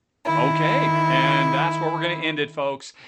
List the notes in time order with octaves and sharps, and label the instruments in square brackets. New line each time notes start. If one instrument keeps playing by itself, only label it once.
[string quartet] D#3 E4